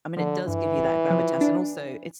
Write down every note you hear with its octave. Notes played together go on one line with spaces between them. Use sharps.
D3 F3
G2 E3
A1
F3
D4